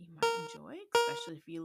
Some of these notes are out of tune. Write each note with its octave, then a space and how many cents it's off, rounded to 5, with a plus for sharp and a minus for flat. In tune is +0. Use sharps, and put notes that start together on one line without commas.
A#4 -15
A#4 +20